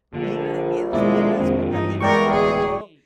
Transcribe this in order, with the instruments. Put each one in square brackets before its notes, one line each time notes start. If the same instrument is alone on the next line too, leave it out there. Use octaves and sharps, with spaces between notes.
[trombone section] A#1 [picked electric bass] D3
[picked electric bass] D#2 B2 [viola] G#3 [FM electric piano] E4 D5
[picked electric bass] F2 C3 D#3 [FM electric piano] C4
[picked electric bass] G2 E3 [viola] D#4
[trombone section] E2 [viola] G#3 A#4 [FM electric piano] D5 G5 C#6
[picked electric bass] D1 [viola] G#4